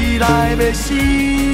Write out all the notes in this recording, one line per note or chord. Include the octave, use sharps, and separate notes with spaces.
D3